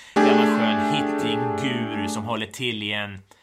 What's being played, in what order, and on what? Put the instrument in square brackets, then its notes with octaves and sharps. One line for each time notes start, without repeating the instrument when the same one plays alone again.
[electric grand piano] A3 D4 G4 G#4